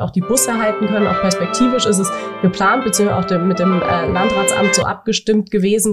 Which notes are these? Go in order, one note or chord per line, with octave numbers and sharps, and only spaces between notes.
C3 D5
C3 C5
G3 A4
C3
A2 C5
G3 E5
G3 D5
G3
A2 E5
E3
E3
A2
A2 D5
G3 C5
G3
A2
G3 A4
G3 C5
G3 D5
G3 E5
G3 E5
A2
A2 E5
D5
E3 C5
C3 D5
C3
C3 C5
C3
A2
G3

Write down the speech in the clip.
auch die Busse halten können. Auch perspektivisch ist es geplant, beziehungsweise auch dem, mit dem äh, Landratsamt so abgestimmt gewesen,